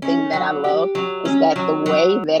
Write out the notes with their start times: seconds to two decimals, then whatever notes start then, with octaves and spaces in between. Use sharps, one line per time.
0.02 C#4
0.33 F#3
0.64 G4
0.95 F#3
1.25 C#4
1.56 F#3
1.86 F#3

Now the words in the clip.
thing that i love is that the way that